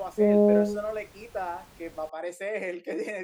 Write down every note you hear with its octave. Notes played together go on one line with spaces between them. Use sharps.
G#3